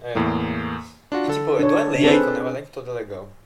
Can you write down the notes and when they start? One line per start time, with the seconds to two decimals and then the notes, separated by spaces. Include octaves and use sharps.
0.15 E2 A2 A#3
1.12 D4 F4 F#4
1.28 D3 A4
1.59 D4 C#5
2.04 C4 G#4 A4 B4 C5 A5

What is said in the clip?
É. E tipo, é do E aí- elenco, né? O elenco todo é legal.